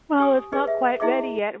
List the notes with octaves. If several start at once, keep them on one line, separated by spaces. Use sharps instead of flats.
G4 G#5 D#6
G#4 B4 D#5
E5
E4 G#4 D#5 E5 D6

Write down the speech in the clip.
well, it's not quite ready yet.